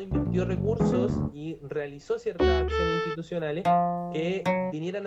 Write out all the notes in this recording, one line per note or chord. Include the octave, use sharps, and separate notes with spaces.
C#2 D4
A#1
F#1
D2 E3 G#3 B3
A2 B3
F#1 D2
D2 F#4
A4
F3
F#3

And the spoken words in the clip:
invirtió recursos y realizó ciertas acciones institucionales que vinieran